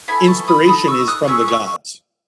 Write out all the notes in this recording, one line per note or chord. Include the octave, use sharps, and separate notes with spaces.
B3 E4 A4 G#5 B5
A5 C#6
B5 D#6
D#4 A4 B5 D#6
C#6 E6
D#6 F#6
C#4 G#4 C#6 E6
C#6 E6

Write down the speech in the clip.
inspiration is from the gods.